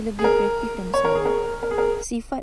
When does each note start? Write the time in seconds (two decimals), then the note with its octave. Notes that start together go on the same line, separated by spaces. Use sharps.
0.19 G#4
0.24 A#4
0.94 C#5
1.05 A#4
1.15 G#4
1.25 A#4
1.63 A#4
1.71 G#4
1.78 A#4